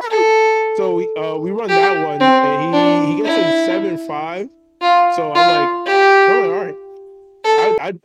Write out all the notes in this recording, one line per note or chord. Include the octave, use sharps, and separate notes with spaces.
A4
G4
C4
D4
E4
F4
F4
G4
A4